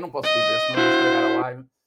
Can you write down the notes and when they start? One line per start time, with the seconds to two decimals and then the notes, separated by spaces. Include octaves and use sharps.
0.24 D#5
0.77 E4 F#4 C5